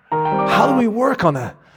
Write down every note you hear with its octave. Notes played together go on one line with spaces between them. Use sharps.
D#3 A#4 A#5
G5
G3 C4
D5 D6
D#3 F5 F6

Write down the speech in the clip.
How do we work on that?